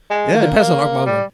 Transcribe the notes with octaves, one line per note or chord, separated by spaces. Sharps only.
G#3
A#3
A#3
G3